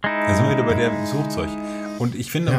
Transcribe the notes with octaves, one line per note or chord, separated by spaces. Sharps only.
G#3 D#4 E4